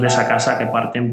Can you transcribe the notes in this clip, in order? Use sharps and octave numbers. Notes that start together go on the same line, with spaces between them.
B4 E5 F#5 G5 A5